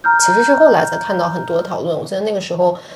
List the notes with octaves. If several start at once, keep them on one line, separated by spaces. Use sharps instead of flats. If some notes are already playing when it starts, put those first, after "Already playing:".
A#5 F6 G6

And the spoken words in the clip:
其实是后来才看到很多讨论，我记得那个时候，